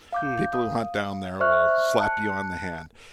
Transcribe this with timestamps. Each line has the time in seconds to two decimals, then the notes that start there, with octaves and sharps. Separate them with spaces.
0.12 F5 D6 G6
0.52 F5 D#6
1.40 C5 D5 E5 C#6 F6 F#6
1.99 A5 F#6 C#7